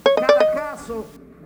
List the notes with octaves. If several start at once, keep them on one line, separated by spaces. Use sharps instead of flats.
C#5
D#5
D5
D#5